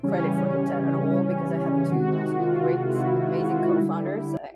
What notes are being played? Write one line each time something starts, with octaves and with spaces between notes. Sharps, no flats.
C#3 E3 G3 C#4
C3 D#3 G#3 F#4
F4
E4
D3 G3